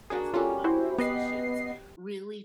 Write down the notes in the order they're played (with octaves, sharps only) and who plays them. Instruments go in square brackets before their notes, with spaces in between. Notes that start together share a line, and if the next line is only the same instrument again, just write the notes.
[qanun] A#3 D4 F#4 [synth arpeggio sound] G#4
[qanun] G3 C#4 G4 [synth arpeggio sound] F4 A4
[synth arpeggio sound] E4 F#4 C5
[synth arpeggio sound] B3 D#5 C7 [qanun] G4 B4